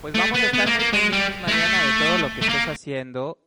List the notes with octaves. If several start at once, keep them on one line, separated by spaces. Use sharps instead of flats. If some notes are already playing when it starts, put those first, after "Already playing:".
A3
B3
B3
A#3
A#3
G#3
G3
G#3
A3
A3
A#3